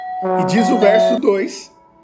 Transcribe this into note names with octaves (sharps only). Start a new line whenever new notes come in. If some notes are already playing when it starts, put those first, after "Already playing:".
Already playing: F#5
F#3
F#3 F#5
E5
E5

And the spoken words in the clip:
E diz o verso 2